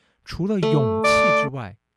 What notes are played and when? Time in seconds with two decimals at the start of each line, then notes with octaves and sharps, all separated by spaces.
0.63 A3
1.04 D5